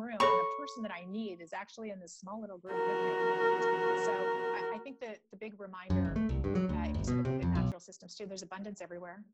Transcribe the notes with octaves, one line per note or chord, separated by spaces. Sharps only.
A4 C#5 B5 C#6
F#4 A#4
F#2
G#1
A3
C2
G2
F#3
D2
G1
B2
C3
F2
B1